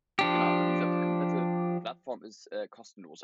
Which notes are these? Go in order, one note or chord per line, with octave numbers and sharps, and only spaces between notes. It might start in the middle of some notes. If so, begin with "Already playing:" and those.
F3 D4 G4